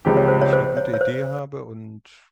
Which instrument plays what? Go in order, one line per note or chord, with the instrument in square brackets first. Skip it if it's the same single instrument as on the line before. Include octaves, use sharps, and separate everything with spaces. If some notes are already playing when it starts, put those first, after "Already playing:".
[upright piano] C#2 C#3 F3 C4 G4
[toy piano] C#5
C5
C#5
C5
C#5
C#5
C5